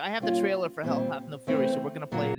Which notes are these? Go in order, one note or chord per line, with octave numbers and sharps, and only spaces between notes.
G3 A#3 C#4 F4
A#2 G3 C4
E3 A3 C4
A#2 F#3 A#3